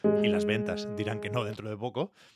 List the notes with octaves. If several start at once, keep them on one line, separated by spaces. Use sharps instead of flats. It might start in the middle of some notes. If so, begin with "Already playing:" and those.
G#3